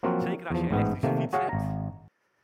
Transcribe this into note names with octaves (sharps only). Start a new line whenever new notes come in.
F3 F#3 A#3 C4 F4 F#4
E2 F3
A1 G#2 B3
C3 D#3 A3 A#3
F#4 G#4 C#5 F5 F#5
G#1 A#5